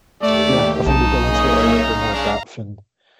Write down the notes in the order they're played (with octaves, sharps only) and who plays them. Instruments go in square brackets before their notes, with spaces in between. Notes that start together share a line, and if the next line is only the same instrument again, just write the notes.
[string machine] D#2 G4 [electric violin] A3 [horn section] D5
[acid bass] B1 [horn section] C#3 D#4 [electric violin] A5
[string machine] A#3 C#5 E5 [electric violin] G#4 D#5
[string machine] F5 [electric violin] A#5
[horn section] C#3 D4